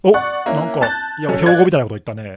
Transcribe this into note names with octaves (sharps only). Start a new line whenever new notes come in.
D5 F#5 C#6 F#6
A#3 C#4 E4
A5 F#6 G6 A6
F#3 C#4 A4
D5 F#6 G#6